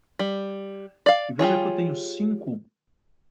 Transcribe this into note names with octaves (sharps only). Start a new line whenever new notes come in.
G3
D5 F5
G3 F4 G#4 C#5